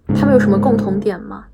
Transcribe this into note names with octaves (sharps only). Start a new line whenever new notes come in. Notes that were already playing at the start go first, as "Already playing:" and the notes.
G#2 C#3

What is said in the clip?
他们有什么共同点吗？